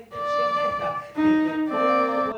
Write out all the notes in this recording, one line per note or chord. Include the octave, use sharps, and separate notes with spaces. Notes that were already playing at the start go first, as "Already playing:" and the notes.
D5
D#4
C4 D5